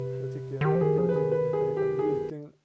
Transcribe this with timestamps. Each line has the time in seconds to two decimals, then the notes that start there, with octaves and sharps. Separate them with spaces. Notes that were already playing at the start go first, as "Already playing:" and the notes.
Already playing: C3 B4
0.61 D3
0.65 D#3 G4
0.75 F3
0.81 D#3 G#4
0.98 F3 G#4
1.09 B4
1.15 D#3 G#4
1.31 B4
1.53 G#4
1.77 G4
1.99 G#4